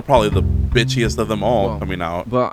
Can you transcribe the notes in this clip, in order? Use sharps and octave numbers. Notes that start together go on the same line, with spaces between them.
D#3
C2 F2
C3
D2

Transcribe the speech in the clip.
probably the bitchiest of them all Well, coming out. But